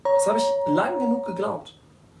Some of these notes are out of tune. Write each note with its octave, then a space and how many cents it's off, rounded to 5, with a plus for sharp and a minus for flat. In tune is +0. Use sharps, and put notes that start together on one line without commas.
C#5 +0 A#5 +20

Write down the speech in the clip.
Das habe ich lang genug geglaubt.